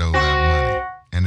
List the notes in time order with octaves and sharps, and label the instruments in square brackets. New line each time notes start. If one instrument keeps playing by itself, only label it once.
[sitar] C4 F#4 [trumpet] F#5 [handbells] C#6 A#6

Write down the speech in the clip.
owe that money, and